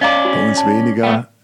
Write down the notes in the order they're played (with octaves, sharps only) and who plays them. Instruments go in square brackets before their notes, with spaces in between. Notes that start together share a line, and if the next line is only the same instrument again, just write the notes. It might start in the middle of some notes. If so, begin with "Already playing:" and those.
[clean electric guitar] C#4 D5 [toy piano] D#5 F5 A#5
[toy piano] F#4
A5
[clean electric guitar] A3 B3 [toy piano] G5